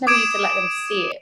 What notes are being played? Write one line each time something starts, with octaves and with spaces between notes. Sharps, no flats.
D6 D#6 G#6 D7 E7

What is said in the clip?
never used to let them see it